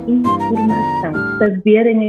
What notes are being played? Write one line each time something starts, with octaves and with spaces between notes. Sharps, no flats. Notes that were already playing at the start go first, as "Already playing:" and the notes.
Already playing: F2 E3 A#3
G2 E3 G3 A#3 C6
A#5
A5
E2 D3 F3 A#5
A2 G3 D4 F6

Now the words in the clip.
informação, saberem